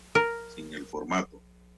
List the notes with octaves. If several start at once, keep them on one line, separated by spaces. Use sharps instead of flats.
A#4